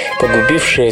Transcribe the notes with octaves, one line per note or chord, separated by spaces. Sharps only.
G#5
C6
C#5
D#5
C5